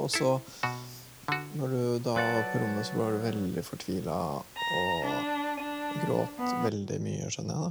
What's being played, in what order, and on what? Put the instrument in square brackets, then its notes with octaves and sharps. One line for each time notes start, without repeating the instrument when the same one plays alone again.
[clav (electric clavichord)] E4 A4
B2 F#4
D3 F#4
[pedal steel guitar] F#3 B4 D5 F#5 A5
[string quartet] A#5
D4
D4
B3